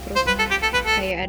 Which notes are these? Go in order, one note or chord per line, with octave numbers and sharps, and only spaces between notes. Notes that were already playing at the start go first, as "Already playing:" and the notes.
C5
B4
A4
G4
A4
B4
A4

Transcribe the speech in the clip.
terus kayak